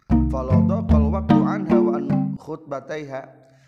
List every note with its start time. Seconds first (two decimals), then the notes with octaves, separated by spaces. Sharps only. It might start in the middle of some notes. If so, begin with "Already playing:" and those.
0.10 C2 C3 D#3 A#3 D#4
0.50 G2 D3 F3 A3
0.89 D#2 D#3 A3
1.29 D3 G3 A#3 D#4
1.70 G3 A#3 F4
2.10 D3 G3 C4